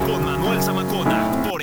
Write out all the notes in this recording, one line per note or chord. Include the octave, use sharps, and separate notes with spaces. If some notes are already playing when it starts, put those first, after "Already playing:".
Already playing: F#2 C#3 F#3
F#2 C#3 F#3
B1 A2 A3 E4